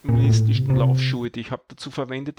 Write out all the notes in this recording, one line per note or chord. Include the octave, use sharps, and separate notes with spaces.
A#2
A2
C3
C3